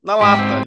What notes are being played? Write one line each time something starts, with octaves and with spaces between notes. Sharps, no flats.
G#2 G4
C4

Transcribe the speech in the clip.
na lata,